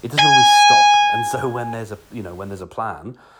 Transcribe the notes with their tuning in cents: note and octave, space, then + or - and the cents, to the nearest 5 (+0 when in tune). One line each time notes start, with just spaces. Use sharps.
G#5 -10